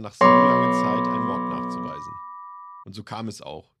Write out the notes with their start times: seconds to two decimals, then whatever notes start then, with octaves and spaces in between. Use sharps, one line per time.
0.21 B1 C#5 B5 C6 D6 A#6